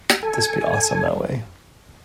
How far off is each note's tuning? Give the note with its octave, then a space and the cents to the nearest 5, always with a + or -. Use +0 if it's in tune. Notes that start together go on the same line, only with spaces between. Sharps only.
A4 +0 G#5 +0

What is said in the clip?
just be awesome that way